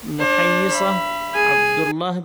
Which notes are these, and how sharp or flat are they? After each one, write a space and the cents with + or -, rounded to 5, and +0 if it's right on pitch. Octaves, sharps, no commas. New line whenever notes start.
D4 +0 C5 +40
E5 +40 B5 +0
G#4 +0 G#5 +0